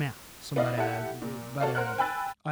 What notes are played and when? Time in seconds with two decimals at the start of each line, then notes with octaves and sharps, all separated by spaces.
0.56 B3 E4 D5 D#5 F5
0.77 E4 G4 A4 F#5
1.22 A#2
1.60 F#4 A4 C#5 D5 F5
1.75 A#4 C5 F#5 F6 F#6
1.98 G5 G#5 B5 E6 F#6 A6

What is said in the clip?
meg, som bare, bare av